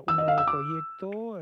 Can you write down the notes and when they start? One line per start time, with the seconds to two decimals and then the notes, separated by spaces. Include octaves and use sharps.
0.08 E6
0.18 D#5
0.28 F5
0.38 E6
0.47 D6